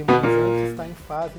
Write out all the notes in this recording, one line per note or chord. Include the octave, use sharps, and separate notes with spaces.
B2 B3
A#2 A#3